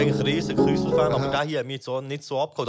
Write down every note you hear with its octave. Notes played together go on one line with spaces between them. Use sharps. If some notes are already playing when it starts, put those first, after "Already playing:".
Already playing: E1 D#2 C#3 A4
C#2 C#3 F#3 G#4
B4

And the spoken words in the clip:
eigentlich ein riesen Krüsel-Fan, aber der hier hat mich jetzt auch nicht so abgeholt.